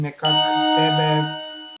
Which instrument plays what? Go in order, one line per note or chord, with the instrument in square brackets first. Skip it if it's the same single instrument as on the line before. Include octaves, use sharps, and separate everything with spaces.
[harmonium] D#4 F#5 A#5 [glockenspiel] F#7